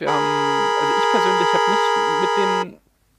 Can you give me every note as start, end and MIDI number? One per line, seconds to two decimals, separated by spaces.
0.07 2.62 68
0.07 2.62 70
0.07 2.62 83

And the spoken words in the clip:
Wir haben, also ich persönlich habe nicht mit den